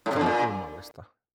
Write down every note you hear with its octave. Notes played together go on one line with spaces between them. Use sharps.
A2
C3
D3
E2
A#2